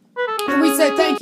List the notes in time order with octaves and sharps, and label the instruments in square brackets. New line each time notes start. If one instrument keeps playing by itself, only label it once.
[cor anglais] B4
A4
G#4
[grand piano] C#4 [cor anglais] F#4
[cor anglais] G#4
G#4
[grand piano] F#4